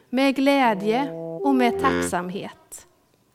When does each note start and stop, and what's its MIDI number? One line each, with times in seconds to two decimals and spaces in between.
0.64 1.39 52
1.39 1.90 67
1.76 2.05 41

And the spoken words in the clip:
med glädje och med tacksamhet.